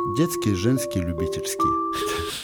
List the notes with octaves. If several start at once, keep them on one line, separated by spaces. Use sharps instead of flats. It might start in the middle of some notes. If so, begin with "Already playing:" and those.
Already playing: F4 C#6
F4
D5
G4
E4 D6
G#4